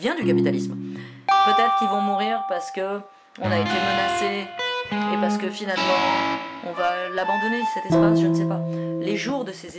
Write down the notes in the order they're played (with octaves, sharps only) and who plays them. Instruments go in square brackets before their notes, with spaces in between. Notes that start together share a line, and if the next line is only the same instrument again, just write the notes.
[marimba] B2 G3 C#4 F4
[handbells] G5 D6
[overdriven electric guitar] G#2
F4 F#5
B4
G#3
C#4 E4
[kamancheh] D5
A5
[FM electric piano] E3 E4 C5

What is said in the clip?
vient du capitalisme. Peut-être qu'ils vont mourir parce que on a été menacé et parce que finalement on va l'abandonner cet espace, je ne sais pas. Les jours de ces